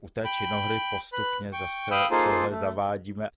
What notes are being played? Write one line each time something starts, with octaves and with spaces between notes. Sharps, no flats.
G5 B5
B4 B5
G5 C#6
F5 G5 B5 D#6 E6
A#3 D#4 F4 G#4 A4 C5
A3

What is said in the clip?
U té činohry postupně zase tohle zavádíme.